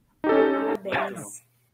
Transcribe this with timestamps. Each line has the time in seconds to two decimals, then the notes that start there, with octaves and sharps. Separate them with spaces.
0.24 D#4
0.26 G4
0.29 A4
0.32 C#4